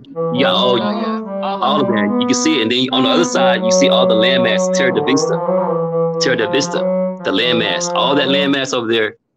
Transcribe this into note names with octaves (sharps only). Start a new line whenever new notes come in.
E3
F#3
F#3
G3
G#3
A#3
A3
G3
G#3
G3
G#3
B3
C4
C4
B3
F#3
F#3
D3
D#3
E3
F3
F#3
F3
E3
E3
E3
F3
F3
F#3
F3
E3
F3
F3
F3
F#3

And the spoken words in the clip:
you got all, all, all of of that. You can see it, and then on the other side, you see all the landmass, Terra de Vista, Terra de Vista, the landmass, all that landmass over there.